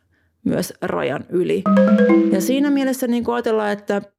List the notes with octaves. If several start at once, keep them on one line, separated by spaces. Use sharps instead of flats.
G3
C5
G#3
B4
E4